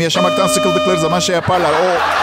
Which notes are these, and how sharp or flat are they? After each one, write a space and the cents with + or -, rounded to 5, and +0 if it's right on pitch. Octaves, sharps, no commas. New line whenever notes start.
C4 +15 D#5 -30